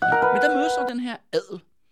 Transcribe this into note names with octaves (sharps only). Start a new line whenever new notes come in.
F#5
A#4
B4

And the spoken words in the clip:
Ja. Men der mødes så den her adel,